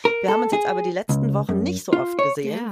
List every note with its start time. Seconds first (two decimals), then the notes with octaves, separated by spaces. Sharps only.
0.05 A#4
0.28 A4
0.53 G#4
1.09 C#2
1.49 F#2
1.93 F4
2.19 C#5